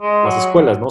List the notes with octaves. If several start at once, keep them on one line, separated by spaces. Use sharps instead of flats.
G#3
F#3